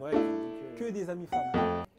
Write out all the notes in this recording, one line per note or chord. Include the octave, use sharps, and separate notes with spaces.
A3 D4 E4
F#5
F2 A3 G5